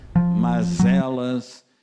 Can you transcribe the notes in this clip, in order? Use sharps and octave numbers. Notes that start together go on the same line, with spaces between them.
F3
F#3